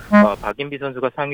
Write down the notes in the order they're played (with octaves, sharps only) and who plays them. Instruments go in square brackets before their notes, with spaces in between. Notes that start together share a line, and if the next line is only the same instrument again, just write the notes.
[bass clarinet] G#3